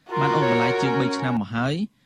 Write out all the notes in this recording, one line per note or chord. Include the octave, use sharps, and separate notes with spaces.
F4 F#4 A#4
C#5
C#4